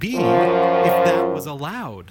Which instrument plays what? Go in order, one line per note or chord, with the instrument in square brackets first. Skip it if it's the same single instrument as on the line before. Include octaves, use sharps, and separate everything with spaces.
[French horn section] F#2 F3